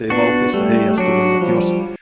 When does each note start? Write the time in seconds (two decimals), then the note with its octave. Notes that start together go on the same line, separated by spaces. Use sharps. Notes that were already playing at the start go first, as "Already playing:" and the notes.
0.10 B3 D4 F#4
0.53 G3 A3
0.98 F#3 D4 F#4
1.41 F3 G3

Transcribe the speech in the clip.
ei vauhdissa heijastunut, mutta jos